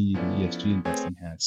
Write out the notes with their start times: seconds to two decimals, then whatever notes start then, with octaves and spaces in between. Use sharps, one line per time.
0.14 F3 B3 C#4 E4 A4 D5
0.85 A3 C4 G#4 B4 C#5 G#5